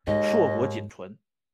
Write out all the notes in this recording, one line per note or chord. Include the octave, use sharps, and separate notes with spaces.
D#2 G#2 D#5